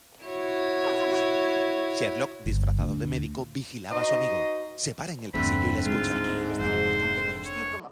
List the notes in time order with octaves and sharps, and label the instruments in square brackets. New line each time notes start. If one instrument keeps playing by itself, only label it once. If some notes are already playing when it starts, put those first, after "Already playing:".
[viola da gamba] E4 F#4 C#5
[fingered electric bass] G1
D2
[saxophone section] D#4 F#4 C5 D#5
[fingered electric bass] E1 G2 [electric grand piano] D3 A3 C4 [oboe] B5
[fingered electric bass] D1 G3 G#3 [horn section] G#2 [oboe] F4
[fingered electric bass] F1 [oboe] C5
[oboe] C#5